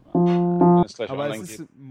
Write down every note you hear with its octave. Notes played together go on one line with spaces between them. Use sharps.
F3
F3